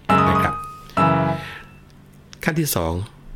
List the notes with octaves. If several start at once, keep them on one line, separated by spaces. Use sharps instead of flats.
F#2 C#3 G#3 E6
D#6
C#6
D#6
F#2 C#3 E3 E6